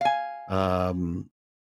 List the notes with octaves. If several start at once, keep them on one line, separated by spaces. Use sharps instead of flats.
F5 G#5